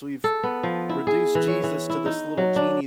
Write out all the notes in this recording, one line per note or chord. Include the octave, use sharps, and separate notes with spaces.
A4
B3
F3
E4
G#4
E3
C#5
E3
E4
D#4
F#3
D4